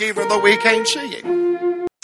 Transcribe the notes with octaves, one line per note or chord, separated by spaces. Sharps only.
A#4
F4